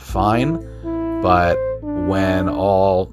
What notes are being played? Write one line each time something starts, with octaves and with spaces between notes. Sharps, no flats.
E4
E4
C5
D4